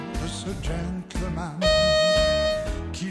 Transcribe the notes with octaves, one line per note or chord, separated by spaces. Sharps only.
D#5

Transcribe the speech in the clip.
de ce gentleman qui